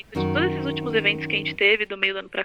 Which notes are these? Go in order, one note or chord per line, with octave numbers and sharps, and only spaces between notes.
F#2 D#3 F#4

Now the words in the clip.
Então, tipo, todos esses últimos eventos que a gente teve do meio do ano pra